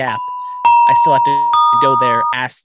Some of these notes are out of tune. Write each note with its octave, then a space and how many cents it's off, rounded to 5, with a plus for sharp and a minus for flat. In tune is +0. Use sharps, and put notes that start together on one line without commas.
B5 +10
A#5 +25
D#6 -25